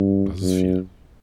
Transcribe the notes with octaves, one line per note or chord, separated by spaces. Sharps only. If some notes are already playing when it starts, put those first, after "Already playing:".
Already playing: G2
F#2